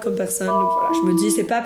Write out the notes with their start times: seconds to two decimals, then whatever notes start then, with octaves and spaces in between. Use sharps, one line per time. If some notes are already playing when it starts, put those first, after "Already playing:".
0.04 A#4
0.47 E5 B5 D6
0.89 E4